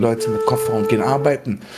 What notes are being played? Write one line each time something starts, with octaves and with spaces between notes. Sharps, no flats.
A4